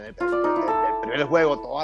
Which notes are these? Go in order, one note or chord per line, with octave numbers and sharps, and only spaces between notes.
F4
D5
D#4
E4
A4